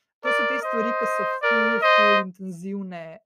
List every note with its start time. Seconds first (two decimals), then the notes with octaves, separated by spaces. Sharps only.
0.23 A#4 D5
0.63 C5 D#5
1.41 A#4 D5
1.81 C5 D#5